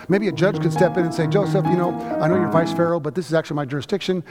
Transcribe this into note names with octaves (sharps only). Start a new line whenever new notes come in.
E4
D#3
D#3
A#3 G#5
E4
D#3
D#3
E3 G#5
A#3
D#4
G#2
E3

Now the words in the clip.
Maybe a judge could step in and say, Joseph, you know, I know you're vice Pharaoh, but this is actually my jurisdiction.